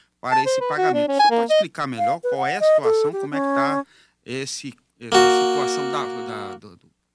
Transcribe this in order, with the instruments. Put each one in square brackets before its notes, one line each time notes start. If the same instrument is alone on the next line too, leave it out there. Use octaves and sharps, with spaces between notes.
[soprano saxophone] A5
C5
B4
F#4
D4
C#4
G#5
A#3
D#5
[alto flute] F5
B4
F#5
D#5
A4
G4
C#4
[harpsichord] A#3 F#4